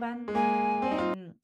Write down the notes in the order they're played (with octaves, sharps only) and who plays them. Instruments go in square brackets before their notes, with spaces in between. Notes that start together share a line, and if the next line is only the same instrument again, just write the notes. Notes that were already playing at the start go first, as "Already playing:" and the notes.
Already playing: [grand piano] A#3
G#3
[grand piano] A#3 [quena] G#5
[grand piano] C4
D#4
F4